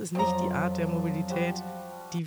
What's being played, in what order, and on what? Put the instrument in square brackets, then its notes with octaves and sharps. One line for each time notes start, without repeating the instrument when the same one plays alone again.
[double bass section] F2 [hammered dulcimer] F3 D5 [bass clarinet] F#3 [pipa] C4 A#5
[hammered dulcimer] F3 G3 F#4